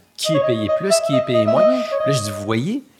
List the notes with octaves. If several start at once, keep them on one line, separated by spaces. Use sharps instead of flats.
D#5
C#5
D#5
D#5
E5
D#5
D#5
E5
D#5
C#5
D#5